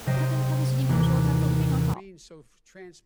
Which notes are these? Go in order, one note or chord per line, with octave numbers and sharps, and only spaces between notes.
C3 F#3 C5 D#5 G5
D#2 E3